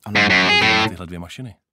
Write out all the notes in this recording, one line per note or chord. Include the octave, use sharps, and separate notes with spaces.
G#2
F#2
G#4
A2